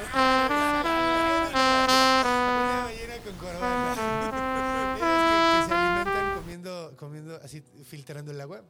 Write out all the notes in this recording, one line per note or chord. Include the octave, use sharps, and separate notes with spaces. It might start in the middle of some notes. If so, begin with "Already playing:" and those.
C4
D4
E4
C4
C4
B3
B3
A3
C4
E4
F4
G4